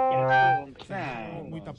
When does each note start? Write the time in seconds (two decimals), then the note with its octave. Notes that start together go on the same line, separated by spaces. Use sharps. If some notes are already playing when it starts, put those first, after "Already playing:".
Already playing: C4
0.11 C3
0.30 G5